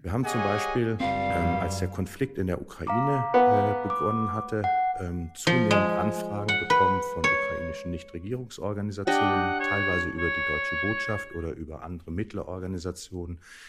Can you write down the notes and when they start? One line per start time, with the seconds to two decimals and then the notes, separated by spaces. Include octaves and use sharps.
0.24 G4 G#4 C#5 D#5 F#5 G#5
1.00 F#1 G2 A#2 G3 C4 F5
1.29 F#2
2.87 F5 A#5 D6
3.34 B3
3.90 D6
4.64 F#5
5.47 F3
5.71 G#3
6.48 F#5
6.70 B4
7.24 C#5
9.07 D4 G4 D#5 F#5
9.60 C#5
10.18 C#5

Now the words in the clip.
Wir haben zum Beispiel, ähm, als der Konflikt in der Ukraine äh, begonnen hatte, ähm, zunehmend Anfragen bekommen von ukrainischen Nichtregierungsorganisationen, teilweise über die Deutsche Botschaft oder über andere Mittlerorganisationen